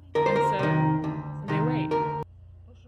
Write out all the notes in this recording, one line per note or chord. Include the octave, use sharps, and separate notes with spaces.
D2 A#4
C5
A#4
C3 D#3
D2
C3 D#3
D2 A#4